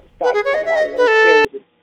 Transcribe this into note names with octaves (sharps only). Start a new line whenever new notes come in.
B4
G#4
C#5
D#5
E5
D#5
B4
A4